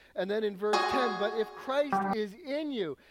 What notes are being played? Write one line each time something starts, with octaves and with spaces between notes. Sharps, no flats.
F#4 G#4 G#5
G3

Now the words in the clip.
And then in verse 10, But if Christ is in you.